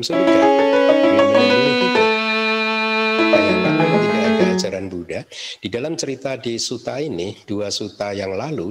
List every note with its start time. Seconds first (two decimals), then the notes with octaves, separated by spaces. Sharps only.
0.12 C#4 E4
0.27 E4
0.42 G#4
0.59 A4
0.73 B4
0.89 D#4
1.03 E4
1.19 C#5
1.34 B3 C#5
1.50 B4
1.65 B4
1.81 B4
1.95 A3 A4
3.19 E4
3.33 D#4
3.49 F#3
3.64 D#3
3.79 E3 G#4
3.94 G#3
4.09 A3
4.24 A3
4.40 F#3